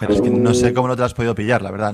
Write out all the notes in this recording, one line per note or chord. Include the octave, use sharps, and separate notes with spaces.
G#2
G2
B2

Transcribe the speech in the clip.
Pero es que ojo. no sé cómo no te la has podido pillar, la verdad.